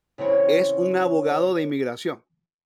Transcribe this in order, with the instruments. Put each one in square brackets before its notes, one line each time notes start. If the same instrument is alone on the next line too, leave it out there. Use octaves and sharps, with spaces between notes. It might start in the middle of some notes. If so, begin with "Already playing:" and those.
[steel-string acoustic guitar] C#3 E3 C4 C#5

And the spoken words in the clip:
es un abogado de inmigración.